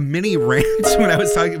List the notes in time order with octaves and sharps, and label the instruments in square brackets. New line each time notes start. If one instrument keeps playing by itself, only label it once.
[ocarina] A4
[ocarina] G#4 [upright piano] D#5 F5
[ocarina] G#4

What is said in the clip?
mini rant when I was talking